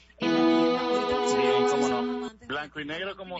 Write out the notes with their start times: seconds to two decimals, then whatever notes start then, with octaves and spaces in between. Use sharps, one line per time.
0.23 E3 B3
0.96 G#4